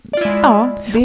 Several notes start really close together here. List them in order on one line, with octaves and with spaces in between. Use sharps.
D5 F4 E4 G#3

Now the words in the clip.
ja, det...